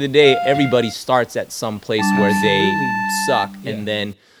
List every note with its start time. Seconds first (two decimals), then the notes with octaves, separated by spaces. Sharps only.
0.24 F5
1.99 G3 D4 A5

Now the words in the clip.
the day everybody starts at some place where they suck Yeah. and then